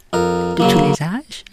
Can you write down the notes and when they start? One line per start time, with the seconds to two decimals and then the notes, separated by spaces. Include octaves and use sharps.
0.13 F2 A#4
0.60 C#3 F#3 A#3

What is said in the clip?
de tous les âges.